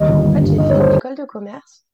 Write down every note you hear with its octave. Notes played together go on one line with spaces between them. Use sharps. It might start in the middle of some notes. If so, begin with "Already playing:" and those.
Already playing: D#2 G3 D#5
G1
G3
G2
D#3 D#5
C#5
G3 C5